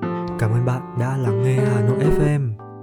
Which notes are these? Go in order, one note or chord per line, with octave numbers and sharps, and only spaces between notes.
F3
G3
G#3
G3
F#3